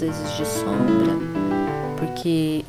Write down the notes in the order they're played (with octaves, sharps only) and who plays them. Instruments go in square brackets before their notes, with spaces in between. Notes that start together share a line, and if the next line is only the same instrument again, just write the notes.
[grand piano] G2
G2
A3
E4
C#3
[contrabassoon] B2
[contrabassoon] A2 [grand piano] E4
[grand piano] E3
E3
[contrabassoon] G2 [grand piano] E4
[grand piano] G4
D3
B3
F#4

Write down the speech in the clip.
vezes de sombra, porque